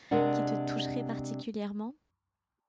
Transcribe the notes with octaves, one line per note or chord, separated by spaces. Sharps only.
C3 G#3 D4 A#4 D5 F#5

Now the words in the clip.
qui te toucherait particulièrement?